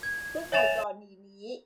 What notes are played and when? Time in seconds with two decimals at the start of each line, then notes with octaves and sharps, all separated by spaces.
0.03 G#6
0.52 C#5 E5 G#5 A6 E7 F7